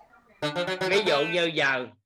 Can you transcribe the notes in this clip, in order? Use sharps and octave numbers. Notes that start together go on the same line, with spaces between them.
D3
F3
F#3
F#3
A3
A3